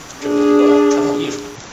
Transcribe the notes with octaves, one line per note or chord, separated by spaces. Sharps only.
D4 G#4